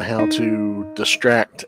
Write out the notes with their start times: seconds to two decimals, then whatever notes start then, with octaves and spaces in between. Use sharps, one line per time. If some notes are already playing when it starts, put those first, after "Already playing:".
0.19 D#4